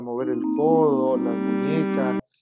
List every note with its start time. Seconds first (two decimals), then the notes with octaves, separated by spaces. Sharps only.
0.20 D#4
0.33 C4
0.44 A#3
0.56 C4
1.11 G3
2.02 D#4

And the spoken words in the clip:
mover el codo, las muñecas,